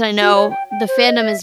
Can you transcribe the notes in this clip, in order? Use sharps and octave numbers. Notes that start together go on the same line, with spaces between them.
F#4
C#5
G5
G5
C5
D#5
E5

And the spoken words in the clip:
I know the fandom is